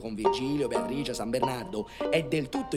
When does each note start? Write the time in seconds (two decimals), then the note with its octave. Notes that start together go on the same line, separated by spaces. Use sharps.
0.25 G4 A#5
0.75 A#3 A#4 D#5
1.42 A#5 B5
2.01 D4 B4
2.55 C4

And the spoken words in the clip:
con Virgilio, Beatrice, San Bernardo, è del tutto